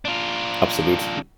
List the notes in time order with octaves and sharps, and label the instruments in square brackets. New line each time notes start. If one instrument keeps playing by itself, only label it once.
[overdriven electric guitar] D4 F4